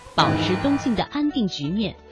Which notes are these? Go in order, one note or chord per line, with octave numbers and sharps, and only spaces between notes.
F2 G#2 D#3 E3